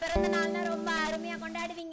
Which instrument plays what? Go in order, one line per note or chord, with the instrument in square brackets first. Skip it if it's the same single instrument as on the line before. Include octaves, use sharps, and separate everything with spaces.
[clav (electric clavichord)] G3 [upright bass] A3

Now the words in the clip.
பிறந்த நாள்னா ரொம்ப அருமையாக கொண்டாடுவீங்க